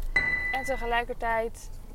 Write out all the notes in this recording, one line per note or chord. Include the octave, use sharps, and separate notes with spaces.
B6